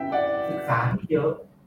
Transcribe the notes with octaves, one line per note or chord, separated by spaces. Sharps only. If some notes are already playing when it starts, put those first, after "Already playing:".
Already playing: C#4 E4 B4 E5 G5
D5 F#5